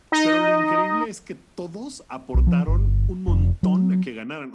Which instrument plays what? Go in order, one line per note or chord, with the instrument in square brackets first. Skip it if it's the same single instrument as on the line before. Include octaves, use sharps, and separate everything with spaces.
[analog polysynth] D#4 D#5
[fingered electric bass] B1
F3
G1
F1
F#3